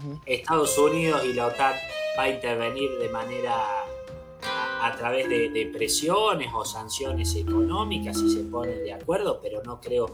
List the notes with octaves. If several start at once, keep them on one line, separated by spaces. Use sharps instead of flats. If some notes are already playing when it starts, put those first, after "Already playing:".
C5
C#5
E5
D#5
C5 D#6
C4 G4 B4
D4 F4 G#6
A#5
E2
E4
G#3
E4
B4